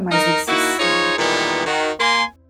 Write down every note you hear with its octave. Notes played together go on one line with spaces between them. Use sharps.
D#4 A#4
A#3 D#4 E4 F#4
D#4 F4 G#4 C5 C#5
A#2 D#3 E3 G3 G#3 B3
D#3 F#4
A#3 G#5 C6